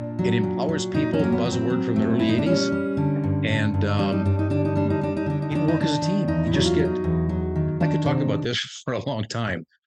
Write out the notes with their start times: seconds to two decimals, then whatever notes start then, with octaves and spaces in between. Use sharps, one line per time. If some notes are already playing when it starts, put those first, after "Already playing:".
Already playing: A#2 D4
0.19 F#3
0.43 A#2
0.69 F#3
0.94 A#2 D#4
1.13 C#4
1.19 F#3 A#3
1.32 B3
1.46 F#3
1.52 C4
1.70 F#3
1.96 A3
2.19 A#2 E4
2.29 D#4
2.38 D4
2.46 G3 C#4
2.72 G3
2.97 D3
3.24 G2
3.48 D3
3.74 G2
3.99 G3 D4
4.12 D#4
4.25 G2 D4
4.39 D#4
4.50 D3 D4
4.65 D#4
4.75 G3 D4
4.90 D#4
5.01 G3 D4
5.17 D#4
5.26 D3 D4
5.42 D#4
5.52 D#3 D4
5.68 D#4
5.77 D#3 D4
6.02 D#3
6.28 E2 D#4
6.47 E4
6.53 F#3
6.65 F4
6.79 F#3
6.85 D#4
7.04 E2
7.29 F#3
7.56 D#3
7.80 D#3 D4
8.06 C3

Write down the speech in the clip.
it empowers people buzzword from the early 80s and um, people work as a team you just get I could talk about this for a long time,